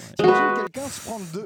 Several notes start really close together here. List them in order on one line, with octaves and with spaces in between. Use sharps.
G#3 F#4 B4